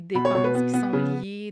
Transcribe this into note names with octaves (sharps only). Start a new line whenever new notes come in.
B2 B5
C#5
B2 C#5
B4
B3
B3
C#3